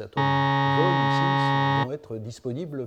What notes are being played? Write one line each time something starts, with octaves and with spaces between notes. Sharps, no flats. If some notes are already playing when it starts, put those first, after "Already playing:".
C#3 A#5